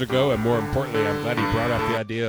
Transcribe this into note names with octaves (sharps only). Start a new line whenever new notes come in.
G2 G4
D3
D3 A4
G2
A2 A4